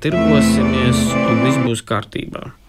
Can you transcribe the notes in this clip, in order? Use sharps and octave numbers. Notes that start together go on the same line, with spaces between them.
E2 C3 E3 A3 E5
D5
C3 E3 A3 C4 D5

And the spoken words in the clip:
tirgosimies un viss būs kārtībā.